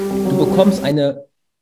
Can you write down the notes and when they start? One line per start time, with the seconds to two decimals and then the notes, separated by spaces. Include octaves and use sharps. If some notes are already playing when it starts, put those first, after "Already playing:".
Already playing: G3
0.11 G3
0.25 F#3
0.41 G3
0.51 G3
0.60 C#4